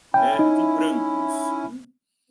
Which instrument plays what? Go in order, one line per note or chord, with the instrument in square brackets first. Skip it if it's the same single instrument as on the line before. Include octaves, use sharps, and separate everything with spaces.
[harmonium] C#4 E4 [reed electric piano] G5
[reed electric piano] D#4